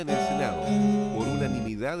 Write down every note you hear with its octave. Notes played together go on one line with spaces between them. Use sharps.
G3 A3 C#4 G4 C#5 F#5
C#3 G#3
C2 G2 C#3 C#4 F5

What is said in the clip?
en el Senado. Por unanimidad